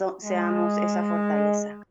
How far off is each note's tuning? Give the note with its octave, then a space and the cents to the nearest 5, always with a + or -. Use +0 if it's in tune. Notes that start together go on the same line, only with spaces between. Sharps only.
G#3 -10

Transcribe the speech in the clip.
seamos esa fortaleza.